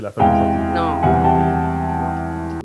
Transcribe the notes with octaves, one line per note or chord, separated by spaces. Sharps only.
E2 C3 E3 G#3 F5 G5
E2 C3 E3 G3 F#5 G#5
G5 A5